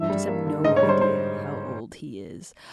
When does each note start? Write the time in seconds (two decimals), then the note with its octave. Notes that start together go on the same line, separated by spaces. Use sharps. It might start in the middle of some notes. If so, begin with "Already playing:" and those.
Already playing: G2 E5
0.10 G3
0.28 A#3
0.46 D3
0.64 G#2 D#5
0.76 C#5
0.83 G3
0.89 C5
1.01 C5